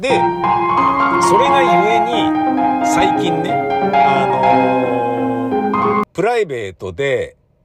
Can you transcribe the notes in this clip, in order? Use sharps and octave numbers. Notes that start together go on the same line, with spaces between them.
F3 G5 A#5
F3 G#5 C6
C#6
C#4 C6 D#6
C#6 F6
F3 C6
A#5 C#6
C#6
F3 G#5 C6
F5 G#5
F3
F5 G#5
D#4 G5
G5
C4
F5 G#5
D#4 F5
G#5
G5
C#3
G5
C#3 F5
G5
G3
F5 G#5
G3 G#5
A#5
F5 G#5
C4
C4
C4
G#3 G5
C6 D#6
C#6
G#3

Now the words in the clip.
で、それがゆえに、最近ね、あのー、プライベートで、